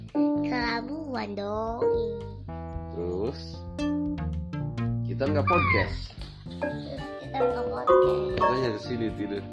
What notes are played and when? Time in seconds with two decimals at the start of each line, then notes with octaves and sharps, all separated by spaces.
0.15 D4
1.82 A#4
3.79 D4
4.18 D#2
4.53 D3
4.78 A#2
5.26 G2
5.53 F#2
5.84 F1
6.62 D4 D5 A5
7.40 B4 F5 A5
7.87 F4 F#4 C5 C6 C#6 D#6
8.41 D5 D#5 A#5 C#6